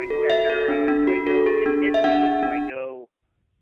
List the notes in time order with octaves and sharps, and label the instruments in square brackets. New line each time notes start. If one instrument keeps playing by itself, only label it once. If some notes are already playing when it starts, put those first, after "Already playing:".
Already playing: [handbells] F#4
A4
F#4 E5
A4
D4
D4
F#4
A4
G#4
D4
G#4
E5
D4 F#5
G#4
D4